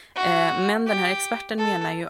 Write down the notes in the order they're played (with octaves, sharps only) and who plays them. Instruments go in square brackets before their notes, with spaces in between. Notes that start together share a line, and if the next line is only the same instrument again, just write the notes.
[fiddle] F#4
G4
A4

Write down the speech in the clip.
Eh, men den här experten menar ju